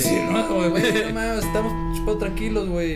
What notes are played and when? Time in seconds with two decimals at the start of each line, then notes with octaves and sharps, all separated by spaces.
0.04 E4
1.42 E3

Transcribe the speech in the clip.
decir, ¿no? Güey, no estamos chupando tranquilos, güey.